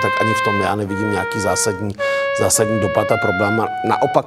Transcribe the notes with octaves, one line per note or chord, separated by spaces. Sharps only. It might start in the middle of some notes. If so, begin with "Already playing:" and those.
Already playing: C5
A#4
C#5
C#5
F5
F#5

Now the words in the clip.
tak ani v tom já nevidím nějaký zásadní, zásadní dopad a problém. A naopak